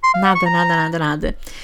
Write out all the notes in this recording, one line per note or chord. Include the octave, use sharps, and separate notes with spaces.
C6
F5
F#5
C#6
A#5